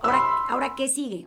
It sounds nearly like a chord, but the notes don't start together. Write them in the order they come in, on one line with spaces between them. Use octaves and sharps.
E6 B5 C6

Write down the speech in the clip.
Ahora, ahora ¿qué sigue?